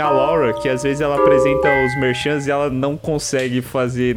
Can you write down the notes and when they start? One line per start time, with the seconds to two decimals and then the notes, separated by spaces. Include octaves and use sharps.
0.04 E4 D5 A#5 D#6
1.17 D#4 G4 G#4 C5 B5 D6
1.63 G#5 G6 B6 C7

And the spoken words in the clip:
a Laura, que às vezes ela apresenta os merchants e ela não consegue fazer.